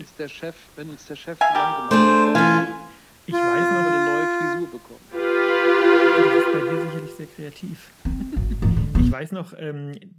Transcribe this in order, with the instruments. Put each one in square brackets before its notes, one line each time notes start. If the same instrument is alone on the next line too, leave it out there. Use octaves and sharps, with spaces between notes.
[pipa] E5 F5 G#5
G3 A#3 G4
[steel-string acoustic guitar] A3 D4 G#4 [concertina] C5
[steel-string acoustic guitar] E3 C#4 [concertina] F4 G#5 [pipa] F5
[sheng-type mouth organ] F4
[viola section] F4 G4 B4
[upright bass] C4
G#1
G#2 E3
D3
D#1 B3